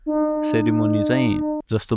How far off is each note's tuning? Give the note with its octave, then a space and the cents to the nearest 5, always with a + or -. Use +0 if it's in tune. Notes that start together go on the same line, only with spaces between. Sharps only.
D#4 -40